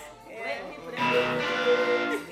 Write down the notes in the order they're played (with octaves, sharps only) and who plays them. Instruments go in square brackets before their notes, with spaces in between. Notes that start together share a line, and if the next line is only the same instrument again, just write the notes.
[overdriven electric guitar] B2 D#3 [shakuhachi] B5
[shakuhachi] B4
[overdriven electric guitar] D4 F4